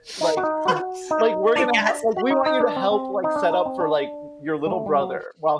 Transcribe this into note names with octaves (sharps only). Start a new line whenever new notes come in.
D#4
F#4
D#4
F#4
D#4
D4
F#4
D#4
D#4
D4
C4
C4
D#4
D4
D#4
C4
D4
G3
A3
G3
F#3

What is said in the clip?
like, like we're gonna, Yes. like, we want you to help, like, set up for like your little brother while